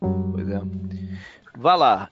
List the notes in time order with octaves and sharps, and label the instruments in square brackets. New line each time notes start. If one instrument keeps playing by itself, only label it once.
[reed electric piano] F#2 F#3 G3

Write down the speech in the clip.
Pois é. Vá lá.